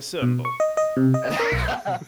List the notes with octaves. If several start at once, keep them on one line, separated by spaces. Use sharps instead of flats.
B2
C#6
D#5
D#5
C3
D#5
A#4
B1